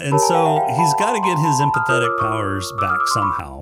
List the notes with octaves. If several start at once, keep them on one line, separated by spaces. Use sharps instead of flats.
G4 A#4 C#5 A5 B5
G#5 A#5
F5 G5
E5 F#5
F5 G5
A5 B5
A#5 C6
A#5 C6
A5 B5
A5 B5
D#6 F6
F4 A#4 C#5 D#6 F6
D6 E6
C#6 D#6
D6 E6
D#6 F6
D6 E6
C6 D6
B5 C#6